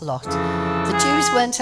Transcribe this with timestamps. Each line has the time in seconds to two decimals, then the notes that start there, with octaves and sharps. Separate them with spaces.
0.25 F2 C#3 E3 A4
0.93 G#4